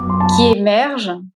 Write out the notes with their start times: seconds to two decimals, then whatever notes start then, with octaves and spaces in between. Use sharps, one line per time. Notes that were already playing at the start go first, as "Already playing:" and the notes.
Already playing: F#2 F#3 B3 D6
0.10 C6
0.20 A5
0.31 B5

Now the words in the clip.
qui émergent